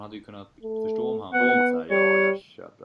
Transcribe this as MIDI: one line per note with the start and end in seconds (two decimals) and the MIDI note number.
0.63 1.17 57
1.33 1.78 59
1.33 1.68 78
1.91 2.33 55
1.91 2.29 73